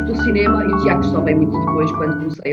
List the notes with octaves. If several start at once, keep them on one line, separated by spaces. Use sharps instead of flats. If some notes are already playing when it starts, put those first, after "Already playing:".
Already playing: D2 F#6
D2
F#6
G3
D2 E6
G3
C#6
C#3
G2
E4
A3
E3 B5
C#6
E3
D6
E3
D6
D3 F#6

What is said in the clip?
pelo cinema, e o teatro só vem muito depois, quando comecei